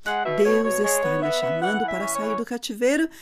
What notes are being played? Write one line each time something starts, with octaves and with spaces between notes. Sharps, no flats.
G#3 F#5
B2 E5
B2 C#5
B2 C#5
G#3 C#5
B3
B3 E5
B3
E3 F#5
E3
E5
C#4
C#5
E3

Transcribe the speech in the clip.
Deus está nos chamando para sair do cativeiro,